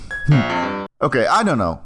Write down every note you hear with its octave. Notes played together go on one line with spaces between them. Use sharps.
G#6
A#1
F2
G2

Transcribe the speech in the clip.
Hm. Oké, I don't know.